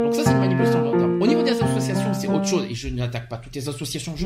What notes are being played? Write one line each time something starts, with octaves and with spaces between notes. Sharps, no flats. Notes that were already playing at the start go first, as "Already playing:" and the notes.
Already playing: A#3
C3
A#3
F3
A#3
C3
G3
G3